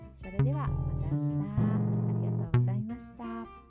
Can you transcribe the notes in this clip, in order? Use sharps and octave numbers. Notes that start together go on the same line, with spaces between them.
C#3
E1
D3
A#2 E3 G#3
B2